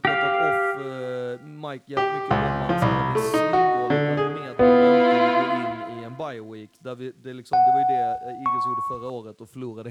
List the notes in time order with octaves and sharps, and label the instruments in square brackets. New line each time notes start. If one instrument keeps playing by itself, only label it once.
[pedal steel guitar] G4 F5
[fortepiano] G4
C#2
F3
C2
A3
D#4
F#4
D3
G#4
[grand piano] B3 [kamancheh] E4 F4
[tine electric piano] F#5
C#6